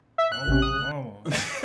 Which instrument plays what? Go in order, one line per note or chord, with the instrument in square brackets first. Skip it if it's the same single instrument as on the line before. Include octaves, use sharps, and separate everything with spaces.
[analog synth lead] E5
F#6
[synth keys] A1 C3 C#4
D#6